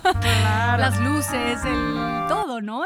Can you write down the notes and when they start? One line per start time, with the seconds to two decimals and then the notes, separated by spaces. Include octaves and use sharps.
0.14 G2 A#3
0.92 D5 A5 A#5
1.27 E2 C#4 D#4
1.62 E3 D4 C5 D5
1.95 G4 F5 D6